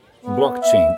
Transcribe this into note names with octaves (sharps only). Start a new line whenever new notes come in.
B3
E5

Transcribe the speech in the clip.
blockchain.